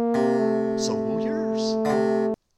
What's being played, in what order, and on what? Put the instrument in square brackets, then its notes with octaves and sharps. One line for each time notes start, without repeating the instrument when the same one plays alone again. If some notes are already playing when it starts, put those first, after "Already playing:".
Already playing: [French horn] A#3
[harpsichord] C3
[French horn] A3
[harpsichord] D3
C3